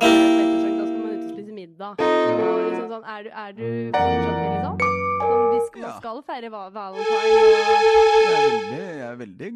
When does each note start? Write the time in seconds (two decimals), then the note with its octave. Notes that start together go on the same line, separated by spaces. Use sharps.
0.01 A#3 E4 G4 A#4
1.99 C4 D#4 F4 A4
2.39 F#3 A4
3.58 A#2
3.94 F2 E3 A#3 D5 F#5 A#5
4.40 F#2
4.80 B4 D6 C#7
5.20 A#4 D5 G#5
6.91 A4 G#5